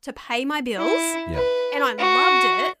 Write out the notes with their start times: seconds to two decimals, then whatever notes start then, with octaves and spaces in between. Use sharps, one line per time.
0.78 E4
1.34 B4
1.99 F#4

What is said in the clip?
to pay my bills. Yeah. And I loved it.